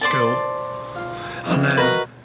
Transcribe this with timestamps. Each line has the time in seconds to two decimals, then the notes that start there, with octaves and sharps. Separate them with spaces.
0.01 C5 D5 A5
0.96 F4
1.46 F2 E3
1.77 F#4 A#4 B4 D#5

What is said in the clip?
school, and then